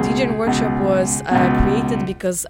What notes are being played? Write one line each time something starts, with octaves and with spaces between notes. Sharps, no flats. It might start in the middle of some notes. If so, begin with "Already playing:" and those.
Already playing: C#2 B2 G#4
C#2 B2
C#2 B2